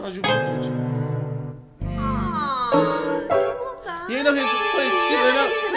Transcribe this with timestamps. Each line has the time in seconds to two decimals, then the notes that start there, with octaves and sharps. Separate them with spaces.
0.24 B2 D3 D#3 G#4 C5
1.81 G1 F3 G3 A3
2.72 E3 D4 D#4 A4 A#4 C#5
3.30 G4 B4 C#5 E5 F5
4.38 A4 D5 G#5 A5 D6 E6